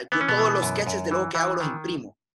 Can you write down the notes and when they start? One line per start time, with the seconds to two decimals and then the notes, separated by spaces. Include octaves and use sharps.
0.12 E3 B3
0.21 C#4
0.28 B2 B3
0.38 E3
0.62 F#2
0.87 F#2
1.11 E3
1.35 E3
1.60 D#3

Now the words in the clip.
Yo todos los sketches de logo que hago los imprimo